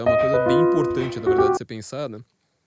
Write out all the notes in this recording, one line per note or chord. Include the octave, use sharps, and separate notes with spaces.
D#5
B4
F4
F#4
G4